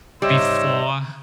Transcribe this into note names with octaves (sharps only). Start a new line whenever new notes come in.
G#2 G3 C5 C#5 D#5 E5 E6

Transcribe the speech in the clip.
before